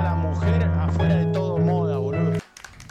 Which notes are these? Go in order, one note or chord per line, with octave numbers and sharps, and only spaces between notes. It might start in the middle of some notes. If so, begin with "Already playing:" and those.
Already playing: F2 E3 A5
F2 E3
G#2 E3 G#5
G#2 E3
G#2 E3 E5